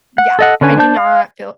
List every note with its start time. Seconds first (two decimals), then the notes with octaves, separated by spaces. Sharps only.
0.18 F#5
0.39 A4 D#5 F#5
0.61 D3 C#4 B4 G#5
0.78 D4 C5 A5 G6
0.97 F5